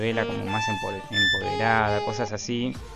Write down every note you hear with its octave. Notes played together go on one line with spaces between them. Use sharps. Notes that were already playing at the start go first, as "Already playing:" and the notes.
A#3
A5
A6
G#4
G#4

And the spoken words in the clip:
Bella como más empoder- empoderada, cosas así,